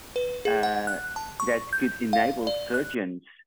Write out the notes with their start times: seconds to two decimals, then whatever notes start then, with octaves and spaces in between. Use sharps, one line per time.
0.16 B4
0.45 G#4
0.63 F#5
0.87 F#6
1.16 A5
1.40 C#6
1.73 G6
2.13 F5
2.47 D5
2.74 F#6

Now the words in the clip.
uh, that could enable surgeons